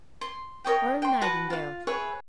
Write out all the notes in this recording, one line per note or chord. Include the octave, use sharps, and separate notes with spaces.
C6
A#4 C#5 D#5 G5
G5 C6
F#4 B4 F#5 A5
F4 F5
G#4 B4 C#5 E5